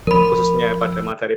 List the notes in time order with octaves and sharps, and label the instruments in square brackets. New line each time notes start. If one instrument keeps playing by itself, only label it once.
[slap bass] F3 [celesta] A#4 B5
[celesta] E6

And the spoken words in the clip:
khususnya pada materi